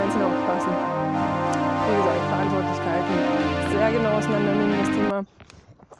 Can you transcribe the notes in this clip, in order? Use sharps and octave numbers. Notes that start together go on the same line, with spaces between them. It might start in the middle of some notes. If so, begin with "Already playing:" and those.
Already playing: A2 C4 D4 D#4 F4
G2
D#3
D4 F4
D4 F4
D#4 G4
G2 D3 D4 F4
C4 D#4
F2 D3 D4 F4
G2 D3 C4 D#4